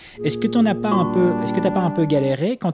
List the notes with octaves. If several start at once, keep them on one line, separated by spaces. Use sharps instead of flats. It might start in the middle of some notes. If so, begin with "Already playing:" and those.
A#2 G#4
G3 D4 F#4 C#6